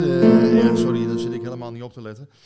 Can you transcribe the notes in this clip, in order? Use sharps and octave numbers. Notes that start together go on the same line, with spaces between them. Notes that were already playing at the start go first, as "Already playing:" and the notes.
Already playing: F3
A#2 A3
A3
F3 A#3